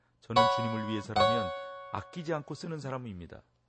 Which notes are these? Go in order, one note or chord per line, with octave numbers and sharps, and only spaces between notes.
C#5 F#5 B5
C#5 F#5